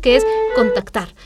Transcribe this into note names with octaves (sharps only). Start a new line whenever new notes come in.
A4
B4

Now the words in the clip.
que es contactar,